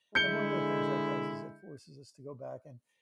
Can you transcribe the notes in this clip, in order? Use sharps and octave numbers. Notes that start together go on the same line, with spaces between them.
D3 G#3 E4 G6 C#7 G7